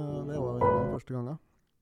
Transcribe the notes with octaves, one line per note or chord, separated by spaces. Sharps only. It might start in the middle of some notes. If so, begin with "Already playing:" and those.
Already playing: G#4
B1
B1
G#1 B4 B5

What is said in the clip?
Det var en av de første gangene.